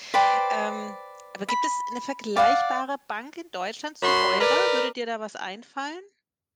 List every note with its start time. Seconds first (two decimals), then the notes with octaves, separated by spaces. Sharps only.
0.14 B4 C5 D5 G5
1.49 B5
2.36 D5 F5 F#5
4.02 F#2 F#4 B5 C6
4.40 A#4 B4 D5